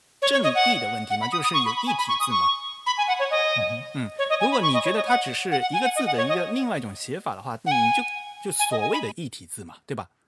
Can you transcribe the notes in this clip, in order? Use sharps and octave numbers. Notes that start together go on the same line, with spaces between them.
C#5
C#5
D#5
F#5
F#5
B5
D#6
D#6
C#6
B5
B5
G#5
B5
C#6
D#6
C#6
B5
G#5
F#5
C#5
D#5
C#5
D#5
G#5
B5
C#6
D#5
C#5
D#5
F#5
F#5
F#5
G#5
F#5
D#5
F#5
C#5
D#5
F#5
G#5
G#5
D#5
G#5
B5